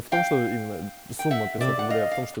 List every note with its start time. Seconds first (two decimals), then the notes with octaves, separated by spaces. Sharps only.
0.12 F5 G5
1.19 G5
1.31 E5 F#5
1.61 D5 E5
1.79 F#5
1.90 D#5 F5
2.11 F5